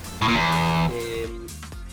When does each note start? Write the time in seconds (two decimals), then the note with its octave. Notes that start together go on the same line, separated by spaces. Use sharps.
0.22 A2
0.28 A#2
0.35 E2